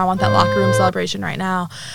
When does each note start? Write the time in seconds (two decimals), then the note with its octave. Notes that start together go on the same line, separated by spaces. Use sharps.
0.19 G#2 C5
0.59 A2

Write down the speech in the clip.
I want that locker room celebration right now.